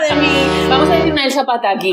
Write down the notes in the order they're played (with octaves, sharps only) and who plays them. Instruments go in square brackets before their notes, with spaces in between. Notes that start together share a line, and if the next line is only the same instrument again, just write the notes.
[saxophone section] D#2 [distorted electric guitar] F#3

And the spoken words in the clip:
de mi. Vamos a decir una del Zapataki.